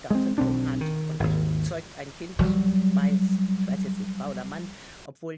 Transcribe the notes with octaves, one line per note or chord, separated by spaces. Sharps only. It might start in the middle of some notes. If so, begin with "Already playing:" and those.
G#3 C4
B1 C4 D4
D#3
G#1 D#2
F#3 G3